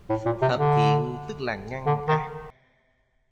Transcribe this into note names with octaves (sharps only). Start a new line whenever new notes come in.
A2
A#2
C3
D3
D3
D#3